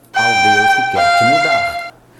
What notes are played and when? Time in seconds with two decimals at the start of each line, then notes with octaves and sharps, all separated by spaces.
0.16 G5
0.97 F5